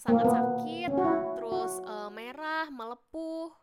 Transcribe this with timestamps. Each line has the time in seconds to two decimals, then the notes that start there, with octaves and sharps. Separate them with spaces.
0.08 A#3
0.25 B3
0.88 C#4
0.98 F#4
1.04 E4
1.52 F#4